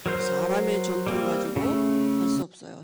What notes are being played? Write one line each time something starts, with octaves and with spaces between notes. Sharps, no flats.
F#3 A#4 C5 G6
G3 A#3 C4
C#3 A3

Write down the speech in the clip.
사람의 전통 가지고 할 수 없어요.